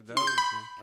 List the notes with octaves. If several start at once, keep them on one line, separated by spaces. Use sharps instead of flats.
C6
G6
B5